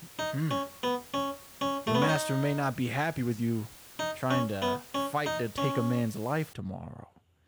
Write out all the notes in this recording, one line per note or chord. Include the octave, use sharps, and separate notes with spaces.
D#4
C#4
B3
C#4
C#4
A3
B3
C#4
D#4
D#4
C#4
B3
C#4
D#4
C#4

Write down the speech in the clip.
Hmm. Your master may not be happy with you trying to fight to take a man's life tomorrow.